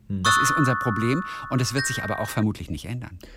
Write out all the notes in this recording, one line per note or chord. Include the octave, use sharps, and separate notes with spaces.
C#6 D#6 E6 F#6 A6
G6 A#6